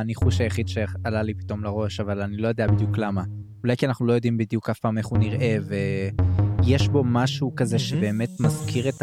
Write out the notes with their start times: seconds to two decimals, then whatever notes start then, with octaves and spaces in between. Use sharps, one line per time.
0.22 F#2
2.68 G#2
5.15 G#2
5.36 C#3
5.57 D#3
5.77 C#3
5.98 G#2
6.19 F#2
6.38 G#2
6.58 F#2
6.80 G#2
7.00 D#3
7.21 C#3
7.41 D#3
7.62 F#3
8.44 D#3
8.64 G#2